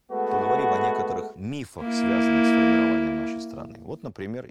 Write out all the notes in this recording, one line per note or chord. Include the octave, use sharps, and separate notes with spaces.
G#3 A3 B3 F#4
A#3 E4